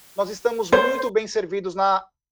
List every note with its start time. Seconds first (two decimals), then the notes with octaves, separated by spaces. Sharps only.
0.73 C5